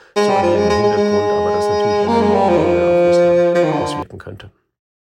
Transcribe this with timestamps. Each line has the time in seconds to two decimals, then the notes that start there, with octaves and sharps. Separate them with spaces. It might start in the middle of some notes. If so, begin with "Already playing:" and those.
0.16 G#3
0.29 G3
0.42 F3
0.56 G#3
0.70 G#3
0.83 G#3
0.97 G#3
2.08 A#3
2.22 G#3
2.34 G3
2.49 F3
2.57 D#3
2.63 F3
3.55 F3
3.64 D#3
3.72 D3